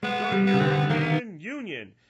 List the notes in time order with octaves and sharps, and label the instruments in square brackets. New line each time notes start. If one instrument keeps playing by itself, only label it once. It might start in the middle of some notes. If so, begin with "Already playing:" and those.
[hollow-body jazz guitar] G#3 [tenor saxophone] B3
[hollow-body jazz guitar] G3
[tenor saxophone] B3
[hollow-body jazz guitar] C#3
[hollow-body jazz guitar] D3 [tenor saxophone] C4
[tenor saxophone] B3
[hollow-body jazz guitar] D#3 [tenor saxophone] A#3